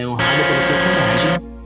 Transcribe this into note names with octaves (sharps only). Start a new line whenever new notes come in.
F3 C#4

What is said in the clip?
é honrada pela sua coragem,